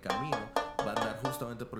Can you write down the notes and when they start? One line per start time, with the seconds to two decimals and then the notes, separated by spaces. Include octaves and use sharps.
0.10 C4
0.32 C#4
0.56 D4
0.79 C#4
0.96 D4
1.01 C#4
1.25 D4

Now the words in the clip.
camino va a andar justamente por